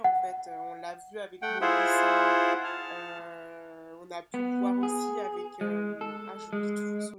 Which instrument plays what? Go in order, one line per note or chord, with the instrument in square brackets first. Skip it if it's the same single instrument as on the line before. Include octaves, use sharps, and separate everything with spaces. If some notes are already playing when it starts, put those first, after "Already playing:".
[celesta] F#5
[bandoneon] A3 F#5 G5
E4 F4 G#4 C5 E5 F#5
A5 F6
[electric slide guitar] B3
G#4
G#3
A4
G#3